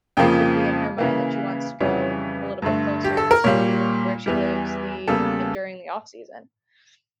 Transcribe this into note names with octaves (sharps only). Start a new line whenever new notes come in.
F2 C#3 F3 A#3 G5
C#3 E3 A#3
F2 C#3 E3 G3 C#5
G2 D3 A3
G4
A4
A#4
A#2 G3 A#3 C#5
E2 E3 G3
E2 C#3 G3 A#3 A4